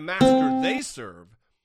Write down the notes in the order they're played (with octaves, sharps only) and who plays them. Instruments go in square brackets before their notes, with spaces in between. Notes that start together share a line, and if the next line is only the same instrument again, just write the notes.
[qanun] C4